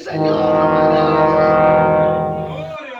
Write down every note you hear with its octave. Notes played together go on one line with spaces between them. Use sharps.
E2 G#2 B2 D#3